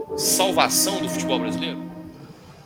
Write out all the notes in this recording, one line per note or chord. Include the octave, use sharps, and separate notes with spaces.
F3 C4 D#4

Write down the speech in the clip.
salvação do futebol brasileiro?